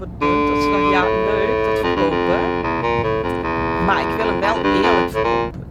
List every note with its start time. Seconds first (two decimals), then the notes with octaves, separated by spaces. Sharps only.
0.22 D3
1.02 A2
1.83 F2
1.96 G2
2.10 F2
2.63 E2
2.82 A#2
3.03 A2
3.23 F2
3.43 E2
4.19 E2
4.23 F2
4.42 E2
4.53 F2
4.63 G2
4.83 F2
5.15 A2
5.24 A#2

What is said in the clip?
het punt dat ze dacht: ja, leuk dat verkopen. Maar ik wil hem wel eerlijk verkopen.